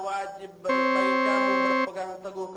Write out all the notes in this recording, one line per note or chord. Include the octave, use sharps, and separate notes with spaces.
C4 C5 C#5